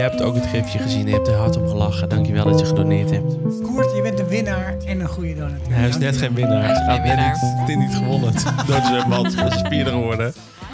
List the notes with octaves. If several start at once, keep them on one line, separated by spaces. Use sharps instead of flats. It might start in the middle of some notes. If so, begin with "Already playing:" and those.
Already playing: D#5
B3
G2
C4
E2 C5
E3
F#2
D#3
D#3 B4
D#3
C3
A3
B2 C5
G3
D#2
D#2
D#2
D#2
B3
C3
C4 E5
E5
D#2 F#5
B2 G5
B2
G3
D#3
B2
B3 G5
F#3
F#2 E5
B3